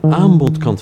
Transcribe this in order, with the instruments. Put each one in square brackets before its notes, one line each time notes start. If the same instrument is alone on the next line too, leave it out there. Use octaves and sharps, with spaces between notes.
[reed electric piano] D#3